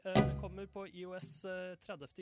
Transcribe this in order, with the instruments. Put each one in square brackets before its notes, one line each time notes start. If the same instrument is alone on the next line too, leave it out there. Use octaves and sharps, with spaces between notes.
[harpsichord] C#2 B2 B4